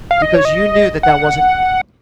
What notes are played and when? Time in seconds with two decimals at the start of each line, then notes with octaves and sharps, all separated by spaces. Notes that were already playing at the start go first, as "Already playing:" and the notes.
0.11 F5
0.22 D#5
0.34 C#5
0.45 D#5
1.03 F#5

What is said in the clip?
because you knew that that wasn't